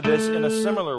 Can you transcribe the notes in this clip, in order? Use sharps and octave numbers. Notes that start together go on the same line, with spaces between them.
A3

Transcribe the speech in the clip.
this in a similar